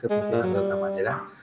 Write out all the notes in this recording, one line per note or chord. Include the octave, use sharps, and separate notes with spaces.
G#3
G#3
A#2
F#3
G3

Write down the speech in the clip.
que funcionan de otra manera.